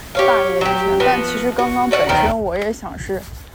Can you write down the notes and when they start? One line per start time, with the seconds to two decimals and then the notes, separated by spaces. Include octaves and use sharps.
0.15 G4 C#5 F5
0.61 F#3 G4
1.00 F3 B3 F#4
1.59 F#4
1.91 F#4 D5 E5 F#5
2.09 D#3 A3 B3 C4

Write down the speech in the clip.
大一点圈。但其实刚刚本身我也想是，